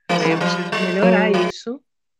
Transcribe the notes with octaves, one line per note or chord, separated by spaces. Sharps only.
F3 G#3
G#3
E3
G3
F3 F#3
G3
F#3
G#3